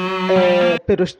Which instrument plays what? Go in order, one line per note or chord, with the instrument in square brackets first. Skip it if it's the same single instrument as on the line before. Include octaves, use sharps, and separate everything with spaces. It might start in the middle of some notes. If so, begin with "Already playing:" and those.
Already playing: [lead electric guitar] F#3
G3
A#3